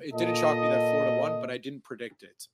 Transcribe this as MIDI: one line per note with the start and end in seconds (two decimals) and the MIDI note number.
0.13 1.51 46
0.13 1.51 69
0.13 1.51 75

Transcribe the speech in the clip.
it didn't shock me that Florida won, but I didn't predict it.